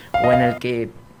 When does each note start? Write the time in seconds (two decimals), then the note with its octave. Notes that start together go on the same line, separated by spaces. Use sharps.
0.14 F5
0.24 D#5
0.33 F5